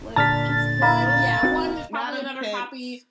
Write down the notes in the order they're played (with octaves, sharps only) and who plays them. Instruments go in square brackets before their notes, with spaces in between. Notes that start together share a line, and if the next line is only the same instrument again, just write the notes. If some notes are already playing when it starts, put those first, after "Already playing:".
[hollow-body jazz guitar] A#2 D3 A#5 [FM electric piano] A5 F6 B6 [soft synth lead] A6
[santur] A#3 [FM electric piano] B5
[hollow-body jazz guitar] C4 D#4 F#4